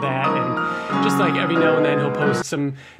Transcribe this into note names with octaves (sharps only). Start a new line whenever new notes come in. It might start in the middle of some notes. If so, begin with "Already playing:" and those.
Already playing: D#3 F#3 A#3 C#4 A#5 B5 C#6
F3 A#3 D#4 D#6
F6
C#3 F#3 C#4 D#6
D#6
B2 G#3 B3 D#4 F6
A#2 F#3 A#3 F#6